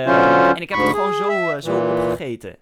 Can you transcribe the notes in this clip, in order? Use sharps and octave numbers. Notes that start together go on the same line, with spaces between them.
D3 F#3 C#4 F4 C5
D2 G#2 B5 C#6
G#4
E5
A#2 E3